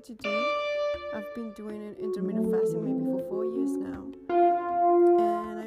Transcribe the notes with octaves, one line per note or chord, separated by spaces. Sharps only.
D5
F#4
F#3
A3
A4
E3
C4
C5
F#4
C#4
F4